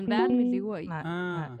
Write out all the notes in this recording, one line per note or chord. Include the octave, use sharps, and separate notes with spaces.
A#3
F#4
B3